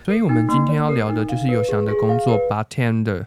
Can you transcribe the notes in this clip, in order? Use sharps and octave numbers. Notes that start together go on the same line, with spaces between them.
A#4
D#4
A#3
D5
A#4
D#4
F5
B4
G#4
G#4
F5
B4